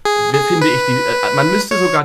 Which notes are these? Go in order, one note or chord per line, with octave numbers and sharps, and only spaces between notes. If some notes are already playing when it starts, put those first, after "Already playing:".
G#4
G#4
B4
C#5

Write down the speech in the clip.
finde ich, die, äh, man müsste sogar